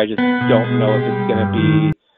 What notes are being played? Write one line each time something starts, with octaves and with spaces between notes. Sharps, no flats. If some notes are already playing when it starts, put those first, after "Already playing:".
B3
B2
G#3
G4
G3
G2
D#3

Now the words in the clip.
I just don't know if it's going to be